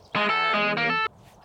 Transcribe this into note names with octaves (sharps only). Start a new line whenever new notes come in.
G#3
A4
G#3
A#3
A4